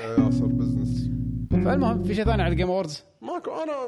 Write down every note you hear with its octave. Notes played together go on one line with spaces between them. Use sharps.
A1 B2 B3 C#4
G1 G2 F3 F#3
C2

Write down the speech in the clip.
يا ياسر business فالمهم في شيء ثاني على ال Game Awards ماكو أنا